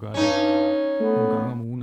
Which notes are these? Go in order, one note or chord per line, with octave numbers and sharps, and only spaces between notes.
G2 C#4 D#4
A3 B3